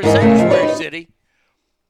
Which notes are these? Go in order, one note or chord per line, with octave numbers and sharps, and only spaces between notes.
E2 G#2 A#3 E4 A#4 D#5
C#3 A3 A#4
F3 D#5 E5
F#4 G4 B4 C#5 D5
D#4